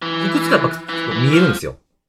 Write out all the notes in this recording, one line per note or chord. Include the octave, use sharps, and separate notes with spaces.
E3
E3
E3
F3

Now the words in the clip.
いくつかやっぱ見えるんですよ。